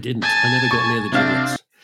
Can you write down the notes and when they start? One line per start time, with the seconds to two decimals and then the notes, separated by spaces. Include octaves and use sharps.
0.22 G#5 A5
0.71 C#6
1.12 C3 C4 D4 F5